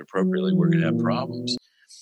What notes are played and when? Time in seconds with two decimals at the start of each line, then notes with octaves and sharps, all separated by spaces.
0.16 F#3
0.51 E3
0.83 A#2
1.16 B2